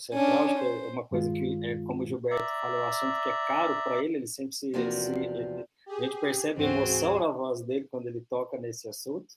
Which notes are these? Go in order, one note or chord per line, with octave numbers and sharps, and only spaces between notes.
C#4 D4
C5
G2 D#3 G#3 F4
D5 E5 A#5
E2 C3 F3 A#3 D4 F#4
G4 G#4
D1 G#2 E3 C4 F#4 G#4 D#7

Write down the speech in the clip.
Central, acho que é uma coisa que, é, como o Gilberto fala, é um assunto que é caro para ele, ele sempre se, se a gente percebe emoção na voz dele quando ele toca nesse assunto.